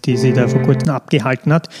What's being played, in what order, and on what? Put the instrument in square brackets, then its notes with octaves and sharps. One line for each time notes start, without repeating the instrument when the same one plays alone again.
[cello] C3 A3 [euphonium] G4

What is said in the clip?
die sie da vor kurzem abgehalten hat.